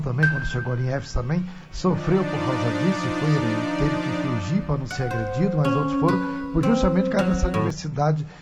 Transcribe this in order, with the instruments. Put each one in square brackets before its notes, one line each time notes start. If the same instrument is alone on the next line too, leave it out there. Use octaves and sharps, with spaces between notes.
[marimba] G6
[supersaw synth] F3 D4 D#4 D5
[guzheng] F#5
C5
C#4
B4
C4
F#3
A2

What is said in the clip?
também, quando chegou ali em Éfeso também, sofreu por causa disso e foi, teve que fugir para não ser agredido, mas outros foram por justamente causa dessa diversidade